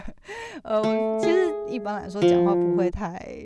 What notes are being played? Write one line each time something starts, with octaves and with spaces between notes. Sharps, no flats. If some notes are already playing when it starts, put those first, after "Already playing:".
A3
G#4
F3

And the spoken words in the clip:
呃，我其实一般来说讲话不会太